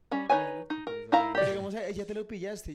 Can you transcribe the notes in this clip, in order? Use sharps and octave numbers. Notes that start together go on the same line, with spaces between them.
G3 C#4
D#4 E4 B4 C#5 G#5
D#4
A#4
D#4 E4 A#4 F5 A#5
G4 D5